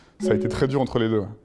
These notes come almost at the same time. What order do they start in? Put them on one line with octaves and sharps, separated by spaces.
G#3 F#4 C#5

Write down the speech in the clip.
ça a été très dur entre les deux.